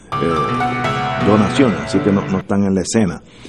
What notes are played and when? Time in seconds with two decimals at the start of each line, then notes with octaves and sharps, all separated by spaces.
0.12 C#2 D6
0.31 E6
0.36 D6
0.49 B2
0.60 F#5
0.84 C#2 E5
1.20 B2
1.56 G1
1.94 D3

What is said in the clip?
eh, donaciones, así que no, no están en la escena.